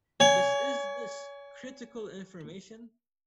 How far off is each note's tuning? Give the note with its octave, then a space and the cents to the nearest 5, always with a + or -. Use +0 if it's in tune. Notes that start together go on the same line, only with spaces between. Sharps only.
C#5 +30 G#5 +0